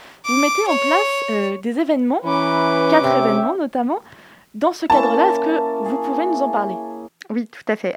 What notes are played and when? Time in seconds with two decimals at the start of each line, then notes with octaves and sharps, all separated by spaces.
0.25 D6
0.68 C#5
2.24 E3 C#4 E4 B4 A#5 B5 D6
3.02 C3 E5 G5
4.90 A#3 C#4 E4 A5
5.86 G#4